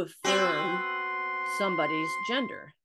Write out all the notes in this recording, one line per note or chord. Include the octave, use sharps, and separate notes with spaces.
B3 C4 F#4 C6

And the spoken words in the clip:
affirm somebody's gender